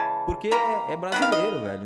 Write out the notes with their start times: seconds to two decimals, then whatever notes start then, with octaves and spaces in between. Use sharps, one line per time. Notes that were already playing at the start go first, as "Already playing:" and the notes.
Already playing: C#3 E3 G#3 A5
0.51 E3 G3 A#3 A#5
1.12 D#3 G3 B3 F#5
1.22 F5
1.32 D#5